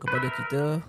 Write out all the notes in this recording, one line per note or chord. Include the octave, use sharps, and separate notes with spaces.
B4
E5
A#4